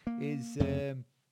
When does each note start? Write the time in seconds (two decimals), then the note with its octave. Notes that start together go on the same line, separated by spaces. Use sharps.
0.07 A#3
0.60 F2 C3 A3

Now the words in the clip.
is, um,